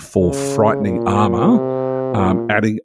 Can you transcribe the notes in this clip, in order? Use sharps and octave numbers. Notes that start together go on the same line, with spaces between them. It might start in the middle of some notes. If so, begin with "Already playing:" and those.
C#3
A#2
C3
A#2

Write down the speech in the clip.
for frightening armor, um, adding